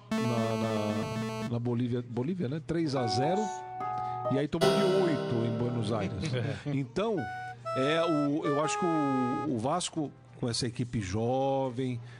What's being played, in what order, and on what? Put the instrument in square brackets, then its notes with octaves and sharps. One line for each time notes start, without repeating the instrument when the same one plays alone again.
[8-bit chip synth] A3
[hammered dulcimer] F#4
A5
G#4
D#5
[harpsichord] C2 D#3 G3 C4 B4 E5
[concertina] F#5
E5
D5
G#4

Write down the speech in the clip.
na, na, na Bolívia, Bolívia, né? 3 a 0 E aí tomou de 8 em Buenos Aires. então, é o, eu acho que o, o Vasco, com essa equipe jovem,